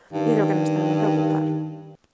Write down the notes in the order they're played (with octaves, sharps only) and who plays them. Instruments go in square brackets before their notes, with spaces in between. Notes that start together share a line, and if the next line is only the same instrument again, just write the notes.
[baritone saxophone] G2 [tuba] D#3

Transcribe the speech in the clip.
y de lo que nos tenemos que ocupar.